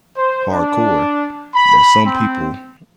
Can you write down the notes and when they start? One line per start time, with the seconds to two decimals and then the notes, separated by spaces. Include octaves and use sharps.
0.16 C5
0.53 D4
1.54 B5
2.06 C4